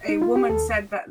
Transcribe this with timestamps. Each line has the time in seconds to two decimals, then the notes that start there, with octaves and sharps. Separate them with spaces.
0.09 D#4
0.22 F4
0.36 G4
0.49 D#2 A4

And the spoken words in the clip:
a woman said that